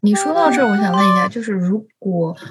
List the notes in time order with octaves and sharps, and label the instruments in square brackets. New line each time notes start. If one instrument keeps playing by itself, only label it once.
[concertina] G4
G4
F#5
G4
[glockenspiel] C6
[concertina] D5 [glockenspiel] D6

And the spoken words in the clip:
你说到这儿，我想问一下，就是如果